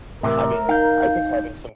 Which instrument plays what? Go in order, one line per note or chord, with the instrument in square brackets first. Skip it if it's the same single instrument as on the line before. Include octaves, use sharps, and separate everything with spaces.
[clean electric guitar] A2 C3 E3 [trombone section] A#4 [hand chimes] E5
[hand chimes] D#4 G6 [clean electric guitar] F5